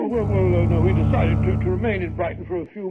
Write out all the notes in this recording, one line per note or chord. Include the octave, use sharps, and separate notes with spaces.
G#1 D2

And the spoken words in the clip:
Oh, well, well uh, no, we decided to, to remain in Brighton for a few